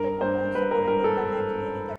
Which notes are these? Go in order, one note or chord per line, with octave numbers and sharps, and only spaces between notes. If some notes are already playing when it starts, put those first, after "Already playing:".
Already playing: G2 A#4
G2 C5
G2 B4
A#4
G2 A#4
A4